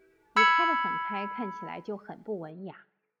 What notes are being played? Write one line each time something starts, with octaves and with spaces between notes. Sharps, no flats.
B5 E6 G#6 C#7